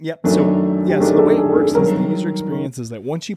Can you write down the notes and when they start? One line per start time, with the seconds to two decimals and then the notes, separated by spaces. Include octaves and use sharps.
0.24 F#2 D#3 F#3 A3 D4 F#4
0.88 G4
0.99 F#2 D#3 F#3 A3 D4 G#4
1.18 A4
1.38 G#4
1.56 A4
1.75 G2 D#3 F#3 A#4
2.51 D#3